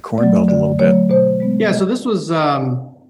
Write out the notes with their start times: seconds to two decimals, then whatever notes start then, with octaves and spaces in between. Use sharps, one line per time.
0.18 A3 D5
0.23 F#3
0.48 D3 D5
0.79 F#3 A3 C#5
1.09 B2 C5
1.40 G#3 B3